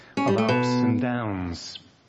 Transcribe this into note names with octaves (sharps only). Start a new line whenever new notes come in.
C#4
G3
A3
B2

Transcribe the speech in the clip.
of ups and downs.